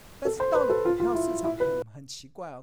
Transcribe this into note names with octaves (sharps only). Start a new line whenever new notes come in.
A4
C5
B4
A4
F4
F4
E4
E4
B4